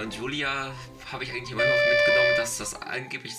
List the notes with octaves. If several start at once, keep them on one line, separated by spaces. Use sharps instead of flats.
D5